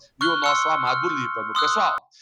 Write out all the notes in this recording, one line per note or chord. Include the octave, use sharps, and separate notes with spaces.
C#6 F6 F#6 G7
C6 E6 C#7
F6
C6 D#6 E6 F#6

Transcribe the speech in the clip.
e o nosso amado Líbano, pessoal.